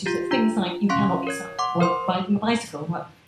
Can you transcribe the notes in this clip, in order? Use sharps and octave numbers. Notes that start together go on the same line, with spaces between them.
F4 G4
D4 F4 A#5
C#4 F5 C6 C#6 B6
A#4 C#5 G#6
F#5 C6 D6
A#4 C5 C6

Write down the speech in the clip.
Said things like you cannot be riding a bicycle.